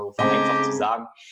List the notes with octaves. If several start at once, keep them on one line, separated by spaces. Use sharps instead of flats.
C#3 G#3 A3 C4 D#4 G4 D#5